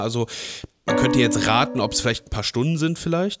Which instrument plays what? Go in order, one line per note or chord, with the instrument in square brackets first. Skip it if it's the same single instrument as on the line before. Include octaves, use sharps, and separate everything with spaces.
[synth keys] B3 D4 B4 C#5 D5 A#5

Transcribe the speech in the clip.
Also man könnte jetzt raten, ob es vielleicht ein paar Stunden sind vielleicht.